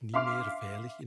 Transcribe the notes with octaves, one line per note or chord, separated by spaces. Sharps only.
E5 F5 C6 D6 F6